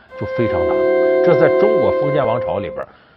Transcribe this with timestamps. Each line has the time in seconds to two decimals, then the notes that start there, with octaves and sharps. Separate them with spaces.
0.15 C5
0.47 G2 E4 F#4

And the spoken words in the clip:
就非常难了。这在中国封建王朝里边，